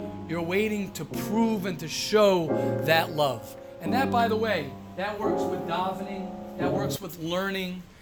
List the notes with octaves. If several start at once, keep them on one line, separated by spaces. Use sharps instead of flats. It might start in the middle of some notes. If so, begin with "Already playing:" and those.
Already playing: G2 F3 G#3 D#4
C3 F3 A#3
A#2 G#3 C#4 G4 C5
G#1 G2 G3 C4 G4
G#2 F3 G#3 C#4 G4
G1 F2 C#3 G#3 D#4